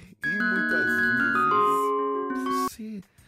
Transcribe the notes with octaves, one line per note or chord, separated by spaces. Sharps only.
A#3 G#6
A#3 F#6
D#4 G#6
F#4 F#6
A#3 G#6
G#6
A#3 F#6
C#4 F6
F#4 D#6
G#4 C6
C#4
G#4
C#4
F#4
C4
F#4 C#6